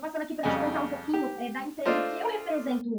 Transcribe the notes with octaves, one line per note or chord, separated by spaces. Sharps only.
F2 C#3 G3 D#5 G#5
G4
A3 D4 F4 C5 D#5